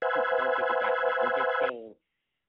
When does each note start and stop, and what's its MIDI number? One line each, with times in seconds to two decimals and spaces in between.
0.02 1.69 71
0.02 1.69 72
0.02 1.69 76
0.02 1.69 78
0.02 1.69 80